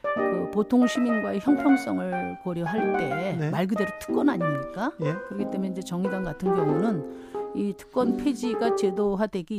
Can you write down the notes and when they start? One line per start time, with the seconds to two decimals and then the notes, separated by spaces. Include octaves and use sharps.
0.04 D5
0.16 A#3 D4 G4 D#5
0.82 D#5
0.95 E5
1.09 D#5
1.48 A#3 C#4 F#4 F#5
1.58 F5
1.69 F#5
2.12 G5
2.66 G#5
2.78 G3 A#3 D#4 G4 G5
2.94 F#5
3.11 F5
3.76 D#5
4.08 B3 E4 G4
4.41 D5
5.02 B4
5.06 C5
5.39 G#3 C4 D#4
6.05 B4
6.46 G4
6.58 G#4
6.69 C4 F4 A4
7.35 G#4
8.01 G3 B3 D4 F#4
8.43 A4
8.54 G#4
8.65 G4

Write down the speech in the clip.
그 보통 시민과의 형평성을 고려할 때말 네. 그대로 특권 아닙니까? 예. 그렇기 때문에 이제 정의당 같은 경우는 이 특권 폐지가 제도화되기